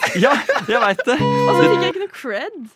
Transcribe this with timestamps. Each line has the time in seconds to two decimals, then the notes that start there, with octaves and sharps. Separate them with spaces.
1.19 C#3 G#3 B4
1.52 F4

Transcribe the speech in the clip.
Ja, jeg veit det! Og så fikk jeg ikke noe cred.